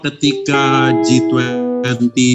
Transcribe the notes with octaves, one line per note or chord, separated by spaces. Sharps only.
G4
E4 G#4
B3